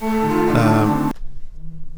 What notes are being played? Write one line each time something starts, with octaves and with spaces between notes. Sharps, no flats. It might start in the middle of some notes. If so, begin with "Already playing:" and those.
Already playing: A3
A4
D#3
F4
D3 D4 D#4
D#3
C4